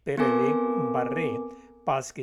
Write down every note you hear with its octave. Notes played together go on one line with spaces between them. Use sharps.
B3 C4 A4 A#4 G#5 D6